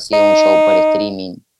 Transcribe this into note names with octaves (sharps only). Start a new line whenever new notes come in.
D#4